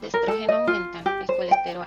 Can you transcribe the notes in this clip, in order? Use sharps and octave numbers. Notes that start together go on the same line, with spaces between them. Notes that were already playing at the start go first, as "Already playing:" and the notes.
A#4
A4
D#5
F4
G4
C5
G5